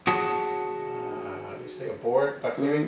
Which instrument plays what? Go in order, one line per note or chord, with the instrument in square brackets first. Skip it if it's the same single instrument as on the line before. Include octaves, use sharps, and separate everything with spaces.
[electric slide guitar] F#4 G#4 C#5 F#5 A5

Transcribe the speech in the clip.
uh, board para escribir.